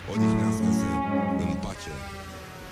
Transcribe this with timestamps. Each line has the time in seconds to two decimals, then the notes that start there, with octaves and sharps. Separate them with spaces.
0.14 A2 F#3 A3
0.58 A2 F#3 C#4
1.03 G#2 F#3